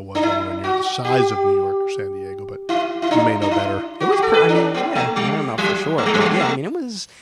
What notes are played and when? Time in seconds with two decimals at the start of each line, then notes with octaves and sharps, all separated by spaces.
0.15 D4
0.23 E4
0.64 F#4
1.04 G4
2.69 E4
3.02 E4
3.11 D4
3.42 D4
3.51 E4
4.00 F#4
4.12 G4
4.22 A4
4.34 B4
4.49 D4
4.54 C#4
4.74 B3
4.95 A3
5.16 G3
5.58 F#3
5.98 A3
6.06 G3
6.14 F#3
6.20 G3
6.31 B3
6.40 A3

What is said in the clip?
Was anywhere near the size of New York or San Diego. But you may know better. It was pretty. I mean, yeah. I mean, I don't know for sure, but yeah. I mean, it was.